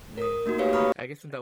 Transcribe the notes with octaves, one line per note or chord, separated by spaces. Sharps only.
A#4 D#6
A3 A#3 D#4 F#4
F#4 G4 B4 C#5 F5
A#5 B5 C#6 D#6 F6